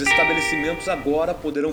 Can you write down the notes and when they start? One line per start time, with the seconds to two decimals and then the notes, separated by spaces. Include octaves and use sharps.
0.06 G4 A#4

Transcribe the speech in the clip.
estabelecimentos agora poderão